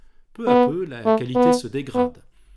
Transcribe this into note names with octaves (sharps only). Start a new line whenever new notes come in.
B3
A3
B3
B3